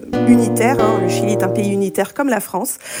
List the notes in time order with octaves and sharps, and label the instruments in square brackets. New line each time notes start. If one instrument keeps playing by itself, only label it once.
[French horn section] A#2 [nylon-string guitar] B3 D4
[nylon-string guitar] D#4 G4 C#5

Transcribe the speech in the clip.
unitaire. Hein. Le Chili est un pays unitaire comme la France,